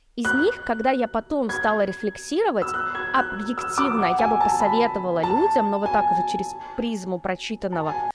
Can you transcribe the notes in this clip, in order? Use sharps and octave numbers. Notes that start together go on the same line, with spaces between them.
F#6
G#6
E6
F#6
G#6
F#6
E6
D6
F#5
G#5
A5
B5
A5
G#5
A5
G#5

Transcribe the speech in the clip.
Из них, когда я потом стала рефлексировать, объективно я бы посоветовала людям, но вот так уже через призму прочитанного,